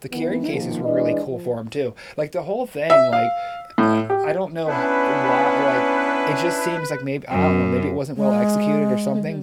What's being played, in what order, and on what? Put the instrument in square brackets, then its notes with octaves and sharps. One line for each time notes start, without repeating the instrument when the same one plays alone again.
[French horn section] D#3 E3 B3
D#3 F3 A#3
E3 G#3 D4 D#5
F3
[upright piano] E5
F5
A2
G4
[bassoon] B3 [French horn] C#4 [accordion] D4 E4 [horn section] B4
[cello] F#2
[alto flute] G#3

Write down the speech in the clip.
The carrying Mm-hmm. cases were really cool for them too. Like the whole thing, like uh, I don't know why, like it just seems like maybe I don't know, maybe it wasn't well executed or something Mm-hmm.